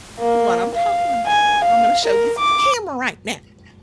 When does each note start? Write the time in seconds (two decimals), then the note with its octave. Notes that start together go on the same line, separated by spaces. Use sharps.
0.20 A#3
0.75 F5
1.27 G#5
1.65 F5
2.06 A#4
2.39 D6